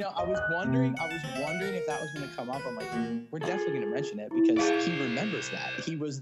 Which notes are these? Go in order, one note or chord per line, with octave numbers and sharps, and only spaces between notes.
D#5
F#6
C3
F#5
A5
C4
E5
F#5
A#4
G#5
F4
B4
F#4
A#2
F4 G#4 A4
E4
G#4 C5 D5 F5 A5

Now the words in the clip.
know, I was wondering. I was wondering if that was going to come up. I'm like, we're oh. definitely going to mention it because he remembers that he was